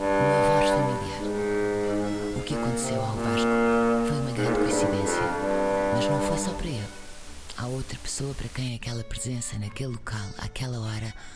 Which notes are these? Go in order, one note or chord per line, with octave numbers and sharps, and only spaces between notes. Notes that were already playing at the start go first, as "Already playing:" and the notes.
Already playing: G2
G#2
A#2
C3
A#2
G#2
A#2
G#2
G2
F2
G2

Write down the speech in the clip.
Uma voz familiar. O que aconteceu ao Vasco foi uma grande coincidência, mas não foi só para ele. Há outra pessoa para quem aquela presença naquele local, àquela hora,